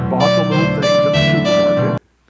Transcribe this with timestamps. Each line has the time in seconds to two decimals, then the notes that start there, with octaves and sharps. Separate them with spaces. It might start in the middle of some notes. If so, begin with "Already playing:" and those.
Already playing: E2 B2 F#3 A3 C4
0.20 D5
0.52 D3 F#3 A3 C5
0.83 D5
1.14 E2 D3 A3 E5
1.45 D5
1.76 B2 A3 C4